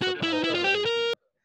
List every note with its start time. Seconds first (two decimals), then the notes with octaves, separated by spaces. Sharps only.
0.02 F#4
0.23 E4
0.33 D#4
0.44 E4
0.55 F4
0.64 G4
0.74 G#4
0.86 A#4